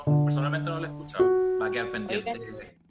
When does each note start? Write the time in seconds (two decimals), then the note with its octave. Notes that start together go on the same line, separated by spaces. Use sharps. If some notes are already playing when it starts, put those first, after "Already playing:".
0.07 D3
1.19 F#4